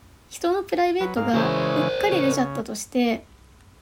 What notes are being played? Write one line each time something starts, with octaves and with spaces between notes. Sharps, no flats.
F#3 B4
G#2 A#3 F5
C#3 E3 G#3 A#4 C5
C#3